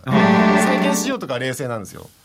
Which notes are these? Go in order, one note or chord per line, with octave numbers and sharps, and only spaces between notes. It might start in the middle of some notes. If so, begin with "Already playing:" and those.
F#3 G#3 A3 D4 G4